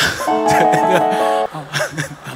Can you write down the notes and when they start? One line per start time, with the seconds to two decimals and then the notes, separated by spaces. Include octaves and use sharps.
0.20 C6
0.27 A3 D#4 F#5 A5
0.46 E5 G#5
0.64 D#5 F#5
0.77 A5
0.82 E5 G#5
1.01 D#5 F#5
1.19 C#5 E5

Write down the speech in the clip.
对对，好，